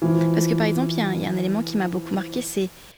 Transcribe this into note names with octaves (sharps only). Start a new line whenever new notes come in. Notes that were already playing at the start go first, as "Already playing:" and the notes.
E3 F3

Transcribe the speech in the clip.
Parce que par exemple, y, il y a un élément qui m'a beaucoup marqué, c'est